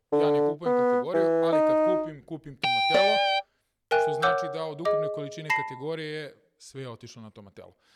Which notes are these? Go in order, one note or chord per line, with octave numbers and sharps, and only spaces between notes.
D3
B3
E3
D#4
G5
D5
A#4 E5 G5 G#5 F#6
C#5 F#5 D6 E6 F#6 G6
G#4 D#5 D6
A5 B5 A#6 C7 E7